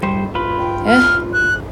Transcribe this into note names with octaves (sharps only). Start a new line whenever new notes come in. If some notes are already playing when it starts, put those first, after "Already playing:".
G3 C5
F4 B4 B5
G5
F6
F#6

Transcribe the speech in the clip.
Yeah.